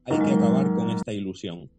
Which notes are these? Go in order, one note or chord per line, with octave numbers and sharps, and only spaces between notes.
G#2 D#3 F#3 A#3
G#3
F#3